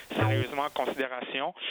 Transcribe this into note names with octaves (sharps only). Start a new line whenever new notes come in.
A2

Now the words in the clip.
sérieusement en considération,